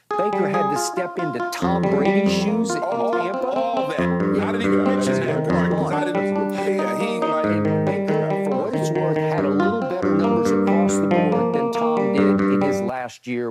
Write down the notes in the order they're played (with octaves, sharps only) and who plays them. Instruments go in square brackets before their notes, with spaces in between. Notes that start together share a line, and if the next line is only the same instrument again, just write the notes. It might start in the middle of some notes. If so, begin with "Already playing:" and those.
[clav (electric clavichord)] G#4
G3
G#4
F4
F4
F4
F4
F2
G3
G3
F2
A#3
F4
A#3
F4
C4
C4
C4
F2
G2
G2
G2
C4
C3
D#3
F2
D#3
D4
G3
D4
G3
D#4
A#3
D#4
G#2
D#3
G3
D#3
G3
C4
D#3
D#3
D#3
G2
F4
C4
G2
A#3
G2
G3
G2
F3
A#3
A#3
A#3
G3
G2
G2
G3